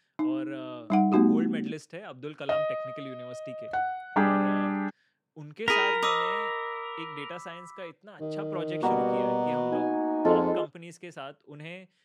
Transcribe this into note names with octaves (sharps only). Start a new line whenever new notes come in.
D#4
G3 D#4 F#5
A3 B3 D#4 F#4 G4
D#5
F#5
G3 D4 G4 G#4
E4 G#4 A#4 B6
D#5 B5 D6 E6
D#3
B2 G3 A#3 B3 F#4
D#4 G#5
F2 G#3 F4 A4